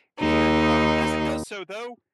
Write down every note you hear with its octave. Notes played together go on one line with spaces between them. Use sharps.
D#2 D#4